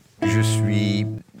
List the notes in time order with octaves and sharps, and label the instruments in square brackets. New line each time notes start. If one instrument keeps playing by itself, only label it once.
[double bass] A2 [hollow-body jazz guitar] E4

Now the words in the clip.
je suis